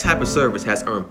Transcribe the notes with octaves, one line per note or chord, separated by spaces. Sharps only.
A2 C4
A3
G3
A2 A3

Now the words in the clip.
type of service has earned